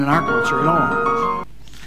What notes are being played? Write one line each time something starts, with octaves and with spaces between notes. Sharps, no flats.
C#2 C#6
A#3 F6
A#3 D#6
F#3 D#6
C#2 F6
A#3 D#6
A#3 C#6
F#3 C6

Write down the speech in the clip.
in our culture at all.